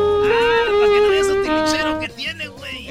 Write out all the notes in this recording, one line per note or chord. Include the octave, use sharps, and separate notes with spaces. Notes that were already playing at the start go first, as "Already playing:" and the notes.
Already playing: G#4
A#4
G#4
G4
D#4